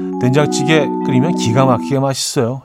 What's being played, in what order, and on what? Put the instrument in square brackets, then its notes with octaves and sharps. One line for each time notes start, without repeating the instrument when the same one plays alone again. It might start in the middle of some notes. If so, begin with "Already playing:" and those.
Already playing: [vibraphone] F#3 C#4 F#4
G#5
F#3 B3 D#4 F#4 F#5
G#5
F#5
A5
F#3 B3 D#4 F#4
B3 E4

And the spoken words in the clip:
된장찌개 끓이면 기가 막히게 맛있어요.